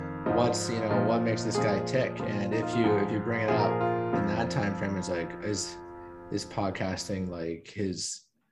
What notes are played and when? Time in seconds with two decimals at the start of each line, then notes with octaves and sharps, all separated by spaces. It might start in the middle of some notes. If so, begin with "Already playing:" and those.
Already playing: F2 D#3 A#4
0.26 G#2 F3 D#5
0.90 A#2 F3 D#5
1.55 A#2 F3 G#4
2.20 A#2 F3
2.52 D#4
2.62 F4
2.73 F4
2.84 G#2 F3 G#4
3.48 A#2 F3 G#4
3.60 A#4
3.70 G#4
3.81 F4
4.13 F2 F3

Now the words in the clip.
what's you know what makes this guy tick? And if you if you bring it up in that time frame, it's like is is podcasting like his